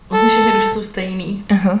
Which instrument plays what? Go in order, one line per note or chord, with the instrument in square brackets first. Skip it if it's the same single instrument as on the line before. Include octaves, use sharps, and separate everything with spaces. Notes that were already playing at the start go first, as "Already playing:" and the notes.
[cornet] A4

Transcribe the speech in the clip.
Vlastně všechny duše jsou stejný, Aha.